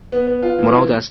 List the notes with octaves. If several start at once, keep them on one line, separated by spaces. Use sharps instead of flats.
B3
B3
F4
E3
E3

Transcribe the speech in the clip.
مراد از